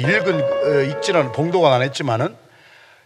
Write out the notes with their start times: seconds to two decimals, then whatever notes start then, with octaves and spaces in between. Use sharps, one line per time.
0.04 C5
0.13 C#5
0.33 C#5
0.51 C#5
0.71 A#4
0.91 A4